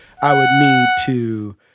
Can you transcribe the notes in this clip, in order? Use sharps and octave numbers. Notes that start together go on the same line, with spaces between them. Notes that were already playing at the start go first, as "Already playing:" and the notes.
F#5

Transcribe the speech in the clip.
I would need to